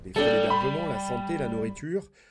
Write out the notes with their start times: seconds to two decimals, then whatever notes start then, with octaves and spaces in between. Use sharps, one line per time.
0.16 G3 D4 A4
0.50 B5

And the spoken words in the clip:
Des frais d'hébergement, la santé, la nourriture,